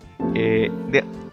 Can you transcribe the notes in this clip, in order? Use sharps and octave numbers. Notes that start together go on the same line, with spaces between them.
C3 F3 A3 C#4 A5
A#4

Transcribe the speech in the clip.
eh,